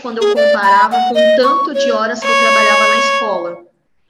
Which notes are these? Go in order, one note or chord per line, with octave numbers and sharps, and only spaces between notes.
G#4
D5
B5
F#5
D#5
C#6
C#5
C#5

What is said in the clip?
quando eu comparava com o tanto de horas que eu trabalhava na escola.